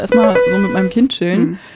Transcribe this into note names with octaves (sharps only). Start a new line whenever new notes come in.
B4
C#5
B4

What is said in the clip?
erstmal so mit meinem Kind chillen mhm.